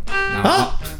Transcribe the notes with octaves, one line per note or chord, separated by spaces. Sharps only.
G4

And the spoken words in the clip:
然后，啊、